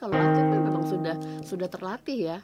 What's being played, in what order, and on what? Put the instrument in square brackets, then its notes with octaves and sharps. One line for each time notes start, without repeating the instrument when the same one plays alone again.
[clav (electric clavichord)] D#3 C4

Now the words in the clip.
kalau atlet mah memang sudah sudah terlatih ya.